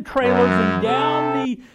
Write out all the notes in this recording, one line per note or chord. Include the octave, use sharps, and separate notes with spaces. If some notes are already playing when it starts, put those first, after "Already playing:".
F#2
C3 A4